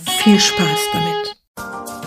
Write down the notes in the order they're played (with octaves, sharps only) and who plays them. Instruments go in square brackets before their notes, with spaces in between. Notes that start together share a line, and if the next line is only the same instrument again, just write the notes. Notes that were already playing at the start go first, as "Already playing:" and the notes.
[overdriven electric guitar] F#4
G#4
G#4
G#4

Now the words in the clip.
Viel Spaß damit.